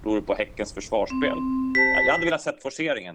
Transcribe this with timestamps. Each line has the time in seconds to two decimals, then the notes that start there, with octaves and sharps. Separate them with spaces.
1.10 C4
1.75 G4 C5 A5 B6